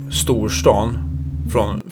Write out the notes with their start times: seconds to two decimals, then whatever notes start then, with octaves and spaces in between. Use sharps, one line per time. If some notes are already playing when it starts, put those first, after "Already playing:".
Already playing: C#3
0.12 D#2
0.32 C#3 C4
0.52 D#2
0.72 C#3
0.93 D#2
1.13 C#3
1.33 D#2
1.46 A#3
1.52 C3 G#3